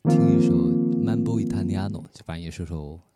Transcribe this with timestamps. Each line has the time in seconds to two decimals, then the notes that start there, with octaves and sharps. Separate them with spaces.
0.05 D#3 F3 A#3 C4 F4